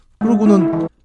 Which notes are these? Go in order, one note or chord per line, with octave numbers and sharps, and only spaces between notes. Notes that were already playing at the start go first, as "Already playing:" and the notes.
G#3
E4
E4
E3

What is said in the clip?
그러고는